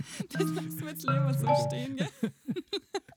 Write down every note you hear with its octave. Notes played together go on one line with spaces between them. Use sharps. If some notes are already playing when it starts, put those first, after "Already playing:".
E3 D#4
C#3 E3
D5 G#5 A5